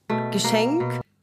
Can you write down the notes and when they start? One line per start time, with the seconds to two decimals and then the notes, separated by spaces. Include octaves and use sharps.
0.10 B2 A3
0.44 B2 A#3
0.80 B2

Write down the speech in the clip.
Geschenk